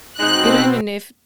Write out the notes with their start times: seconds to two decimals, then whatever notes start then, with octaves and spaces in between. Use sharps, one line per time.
0.20 B2 G#3 C4 D#4 F#6